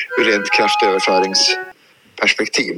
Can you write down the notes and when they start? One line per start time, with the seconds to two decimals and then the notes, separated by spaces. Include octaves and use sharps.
0.10 B4 F6 G6
0.49 G#5 D#6
1.01 G#5 A#5
1.30 C#5
1.47 F#4